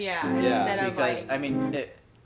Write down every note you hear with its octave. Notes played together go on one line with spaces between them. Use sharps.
A2 F#3 A3 C4 D4
C3 D#3 G#3 C4 C#4